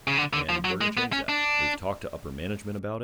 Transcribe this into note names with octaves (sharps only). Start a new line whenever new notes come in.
C#3
D3
D3
F3
F#3
G#3
B3
C#4
D4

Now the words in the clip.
and we're going to change that. We've talked to upper management about